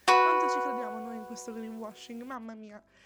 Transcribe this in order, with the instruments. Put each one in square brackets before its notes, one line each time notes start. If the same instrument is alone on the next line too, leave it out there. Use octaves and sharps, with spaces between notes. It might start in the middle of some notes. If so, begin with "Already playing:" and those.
[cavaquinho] F#4 B4